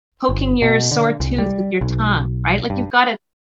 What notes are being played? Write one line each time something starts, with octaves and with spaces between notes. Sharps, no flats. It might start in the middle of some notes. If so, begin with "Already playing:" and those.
G1
B2
D3
C2
G3
B1
G2